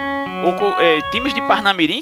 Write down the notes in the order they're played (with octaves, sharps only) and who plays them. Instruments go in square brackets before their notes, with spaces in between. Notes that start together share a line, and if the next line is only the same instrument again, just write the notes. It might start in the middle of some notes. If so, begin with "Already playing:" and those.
Already playing: [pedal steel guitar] C#4
F#3
F#4
C#5
C#4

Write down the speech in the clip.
o, é, times de Parnamirim,